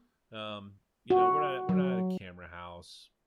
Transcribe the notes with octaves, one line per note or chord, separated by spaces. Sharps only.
F#4
F#3